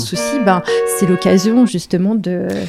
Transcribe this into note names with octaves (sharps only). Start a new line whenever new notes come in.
A#3 D5
F#4 A#4 C#5